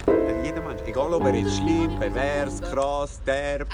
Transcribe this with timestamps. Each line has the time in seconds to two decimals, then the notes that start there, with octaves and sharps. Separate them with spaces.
0.08 D#4 E4 A4 B4 C5
1.20 G2 G#5